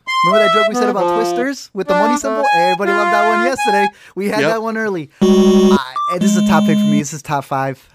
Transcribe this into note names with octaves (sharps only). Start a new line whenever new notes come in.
C6
E5
B3
F3
D4
A3
G#5
F4
G#5
G3 G#3 F#4
D6
G#3